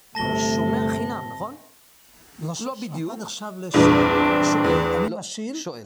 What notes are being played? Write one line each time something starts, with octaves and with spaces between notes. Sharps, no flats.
G1 C3 A3 A5 A#6 G7
A#1 E2 G2 C4 D4
E2